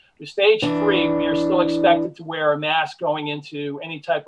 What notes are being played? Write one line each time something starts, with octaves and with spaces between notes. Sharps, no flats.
E3 D4